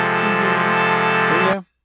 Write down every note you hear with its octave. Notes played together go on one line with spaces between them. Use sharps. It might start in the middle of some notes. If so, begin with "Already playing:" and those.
Already playing: C3 F3 G#3 A4 A5
A4 A5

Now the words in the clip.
Mm-hmm. So yeah.